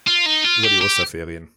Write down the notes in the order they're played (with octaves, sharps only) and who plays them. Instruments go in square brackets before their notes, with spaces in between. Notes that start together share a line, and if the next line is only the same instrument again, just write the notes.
[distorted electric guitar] F4
D#4
F4
G4
G4